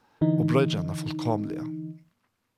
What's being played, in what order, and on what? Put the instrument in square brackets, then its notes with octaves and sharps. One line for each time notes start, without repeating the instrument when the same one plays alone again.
[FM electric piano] D3 E3 D#4